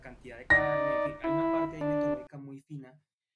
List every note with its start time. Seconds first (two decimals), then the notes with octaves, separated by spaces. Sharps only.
0.50 D#4 D5 A#6
1.24 E4
1.81 D4